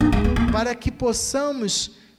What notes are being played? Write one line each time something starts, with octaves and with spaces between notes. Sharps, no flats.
D#4
G#3
B3
A#3
B3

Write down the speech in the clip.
para que possamos